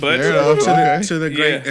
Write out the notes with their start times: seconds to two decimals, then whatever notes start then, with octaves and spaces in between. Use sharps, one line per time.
0.23 G#4
0.34 C#5
0.45 A#4
0.56 G#4
0.67 F#5